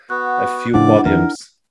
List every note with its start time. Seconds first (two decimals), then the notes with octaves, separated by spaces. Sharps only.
0.10 B3 F#4 F#6
0.74 A2 C#3 F3 D4 E4 D5 F#5 D6
1.05 F2 D#3 E3 A#4